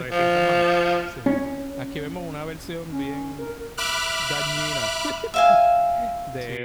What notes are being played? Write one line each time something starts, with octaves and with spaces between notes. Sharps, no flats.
F3
C#4
C#4
A#4
E5 B5 D6 F6 F#6
E5 F5 G#5